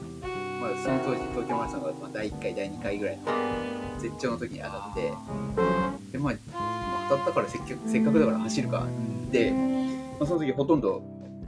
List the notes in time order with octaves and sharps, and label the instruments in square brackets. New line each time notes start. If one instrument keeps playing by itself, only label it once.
[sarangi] F#4
[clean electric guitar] C3 D#3 [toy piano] C5 E5
[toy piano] G#5 B5
[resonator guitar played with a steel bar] G3 A#3 G4 [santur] G#3 [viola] B3 [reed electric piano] A#4
[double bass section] C2 C#3 G#3
[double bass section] G1 F3 C#4 [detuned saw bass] F#3 [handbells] A4 [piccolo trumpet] C5
[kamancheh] F4 C6
[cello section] A3
B2
C4